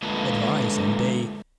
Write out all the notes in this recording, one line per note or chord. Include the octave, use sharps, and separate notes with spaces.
D3 G#3 A#3 F4 A4 B4